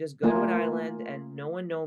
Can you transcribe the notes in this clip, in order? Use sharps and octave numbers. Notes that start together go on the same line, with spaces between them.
A3 A#3 F4 A#4 G#5